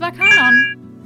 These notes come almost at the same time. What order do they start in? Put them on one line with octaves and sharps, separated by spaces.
D7 F7 G#6